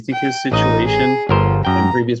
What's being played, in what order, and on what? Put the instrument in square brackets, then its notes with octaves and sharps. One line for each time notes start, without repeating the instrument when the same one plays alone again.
[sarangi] G5
[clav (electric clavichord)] A1 D#5 [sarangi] D#4
[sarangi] G#4
[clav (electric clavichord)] G1 A#4 C5 [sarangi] F3
[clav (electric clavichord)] F#2 G5 [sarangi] A#5